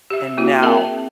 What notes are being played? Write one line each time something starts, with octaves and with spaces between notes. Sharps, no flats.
G4 E5
A#3 E4 F#4
C4 G#4 A#4 E5 G5 A5